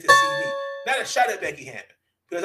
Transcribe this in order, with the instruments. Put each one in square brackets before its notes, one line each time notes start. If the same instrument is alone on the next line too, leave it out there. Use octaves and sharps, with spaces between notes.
[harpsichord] C#5 A5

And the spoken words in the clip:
to see me? Not a shot at Becky Hammon because